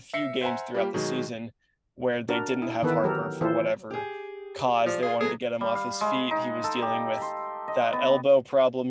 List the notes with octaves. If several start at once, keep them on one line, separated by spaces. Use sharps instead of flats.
E5 A#6 C7 C#7
C5 E5 F#5 G#5 A#5
G3 A#3 F4 G4
B2 D#3 F#3 G#3
D4 F#4 A#4
E4
D#3 E3 B3 A4 B4
F#3 G4 A4 A#4
E3 E4 F4 A4 C5
G4 G#4
F3 D5
G#4 F5
F#3 B3 G#4 A4
G3
F5
G#3
D#4
A4
G4
C6
D#5
B3